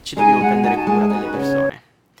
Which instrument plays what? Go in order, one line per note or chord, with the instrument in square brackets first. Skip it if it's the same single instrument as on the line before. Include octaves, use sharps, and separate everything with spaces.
[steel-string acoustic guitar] G#3 D#4 [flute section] G#5
[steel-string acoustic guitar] G#3 [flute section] F#5
[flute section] G#5
[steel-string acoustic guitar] D#4 F#4 [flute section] G#5
[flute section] A5
[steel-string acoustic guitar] G#3 [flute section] G#5
[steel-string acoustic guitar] D#4 F#4 [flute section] G#5
[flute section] B4
[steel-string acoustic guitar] C#3 [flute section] C#5